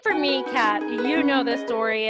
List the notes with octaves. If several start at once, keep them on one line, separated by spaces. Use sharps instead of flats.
F#4 G#5
B4
D#4
D#4
G#4
B4
F#5
C#4
C#4
G#4 D#5
B4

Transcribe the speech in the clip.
for me, Kat. You know this story.